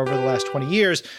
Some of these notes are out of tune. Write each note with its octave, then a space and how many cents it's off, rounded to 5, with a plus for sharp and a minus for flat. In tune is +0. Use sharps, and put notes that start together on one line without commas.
G4 +0 B4 +0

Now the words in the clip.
over the last 20 years.